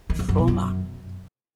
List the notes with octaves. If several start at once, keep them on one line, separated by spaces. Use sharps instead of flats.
D#3
F2
F#2
B2
F#2